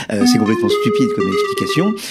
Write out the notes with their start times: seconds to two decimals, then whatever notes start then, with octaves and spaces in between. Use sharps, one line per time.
0.21 B3
0.46 F4
0.70 G#4
1.20 G4
1.32 G#4
1.44 G4
1.57 G4
1.69 G4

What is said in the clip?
c'est complètement stupide comme explication.